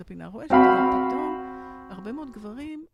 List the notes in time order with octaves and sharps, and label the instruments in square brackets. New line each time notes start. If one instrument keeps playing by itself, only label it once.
[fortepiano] C4 F#4 F5 B5